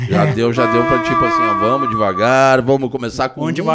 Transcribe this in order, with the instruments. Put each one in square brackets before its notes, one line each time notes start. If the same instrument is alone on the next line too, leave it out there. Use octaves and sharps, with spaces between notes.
[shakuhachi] G4
[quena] E4 [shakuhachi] D6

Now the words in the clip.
Já deu, já deu pra tipo assim, ó, vamos devagar, vamos começar com Vamos uma.